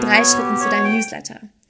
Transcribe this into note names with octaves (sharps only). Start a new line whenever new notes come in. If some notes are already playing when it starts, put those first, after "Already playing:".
Already playing: B2 B3
C#5
G4
C#5
G5